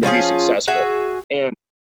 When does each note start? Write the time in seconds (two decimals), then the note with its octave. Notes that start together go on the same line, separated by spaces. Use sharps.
0.03 F3 C#4 F4 G#4
0.68 F#4 G#4 E5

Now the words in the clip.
to be successful. And